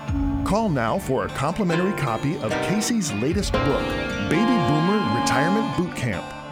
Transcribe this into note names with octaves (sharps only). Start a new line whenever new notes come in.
C#4
E4 F4 A#4 C5 G5
C3 G3 B3 D#4 A#4
E2 A#3 C4
F3 G#5 C6
C#4